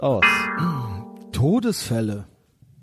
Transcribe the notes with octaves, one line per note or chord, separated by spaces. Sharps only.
G3 A3 A#3 G#4